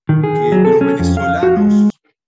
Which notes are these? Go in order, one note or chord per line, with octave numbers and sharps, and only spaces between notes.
D#3
G#4
F#3
A4
C#4
F2
F5
F#4
G#3